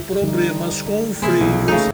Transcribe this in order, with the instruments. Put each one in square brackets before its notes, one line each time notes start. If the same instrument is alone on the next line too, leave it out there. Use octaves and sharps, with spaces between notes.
[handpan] D3 G3 D#4
[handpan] C3 E3 A#3 [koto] G#3 E4
[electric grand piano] B1
[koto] C#3 D#4 [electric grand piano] A3 A4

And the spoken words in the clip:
problemas com freios